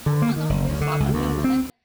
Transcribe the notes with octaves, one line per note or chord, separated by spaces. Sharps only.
D3
A#3
D#3
F#1
D2
D3
C#2
D2
C4